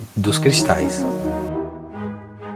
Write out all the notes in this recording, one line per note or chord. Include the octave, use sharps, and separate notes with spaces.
D#3
F#3 D#4
C#4
C#4
C4
D#4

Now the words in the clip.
dos cristais.